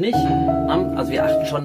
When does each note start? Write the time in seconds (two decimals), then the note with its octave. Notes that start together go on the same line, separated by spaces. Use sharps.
0.13 D#2 C#3 E3 F#5
0.31 F#5
0.48 E5
1.18 D#5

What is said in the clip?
nicht. Ne? Also wir achten schon